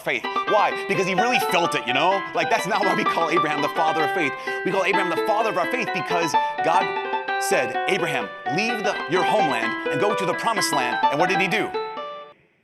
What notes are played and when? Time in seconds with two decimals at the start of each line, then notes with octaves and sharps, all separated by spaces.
0.24 G4 B5
0.36 D6
0.47 C5 D6
0.58 C6
0.71 G4
0.94 C5
1.18 F#4 F#5
1.34 G5
1.41 A4
1.49 B5
1.64 D5 D6
1.88 F#4
2.11 E4 C6
2.35 B4
2.42 G5
2.51 A5
2.58 D5 B5
2.74 B5
2.83 E4
2.90 C6
3.05 G4 D6
3.21 D6
3.29 D5
3.36 D6
3.52 G4
3.58 B5
3.64 C6
3.76 D5 F#5
3.88 G5
3.99 G4
4.23 C5
4.47 G4
4.70 C5
4.93 E4 A5
5.17 A4
5.40 C5
5.64 E4
5.87 F#4 B5
5.99 C6
6.10 A4 B5
6.22 B5
6.34 D5 A5
6.58 F#4
6.74 A5
6.81 G4 B5
6.96 A5
7.05 C5
7.13 A5
7.28 G4 G5
7.52 C5
7.74 F#4
7.99 B4
8.21 D5
8.46 F#4
8.69 G4 F#5
8.84 F#5
8.93 C5 B5
9.00 C6
9.16 G4 B5
9.22 G5
9.28 A5
9.39 C5 G5
9.50 B5
9.62 E4 C6
9.85 B4
10.10 D5 D6
10.33 E4
10.56 E4 C6
10.73 B5
10.80 A4
10.92 G5
11.03 D5 A5
11.20 F#5
11.27 E4
11.35 G5
11.51 F#4
11.74 A4
11.97 D5